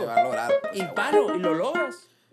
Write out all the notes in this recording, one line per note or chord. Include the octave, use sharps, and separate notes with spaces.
F5
D#5
C#5
D#5
F5
A#4
G#4
D#4
D#4
F4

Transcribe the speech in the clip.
se va a lograr, pues, y palo, y lo logras.